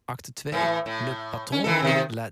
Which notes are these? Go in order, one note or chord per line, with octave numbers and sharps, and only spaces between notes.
A2 E3
A2
C#4
D#3 E3 A4
C3 D#3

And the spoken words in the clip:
acte 2, Le patron et la